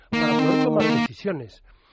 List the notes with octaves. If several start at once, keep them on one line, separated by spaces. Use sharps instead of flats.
D#3 A#3
C4
A3
A#3